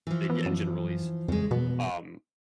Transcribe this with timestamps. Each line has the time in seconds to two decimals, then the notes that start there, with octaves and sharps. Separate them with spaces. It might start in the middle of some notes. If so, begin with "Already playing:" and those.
0.07 E3 F3
0.30 B3
0.46 F#2
1.28 F2 C#3 G#3
1.51 B2 B3